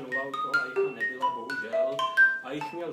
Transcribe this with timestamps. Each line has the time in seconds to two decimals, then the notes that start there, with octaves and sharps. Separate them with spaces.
0.12 A#6
0.34 D#6
0.54 F6
0.76 G4
1.01 A#6
1.22 B5
1.50 F#6
1.73 E5
1.99 C6
2.17 G6
2.61 A5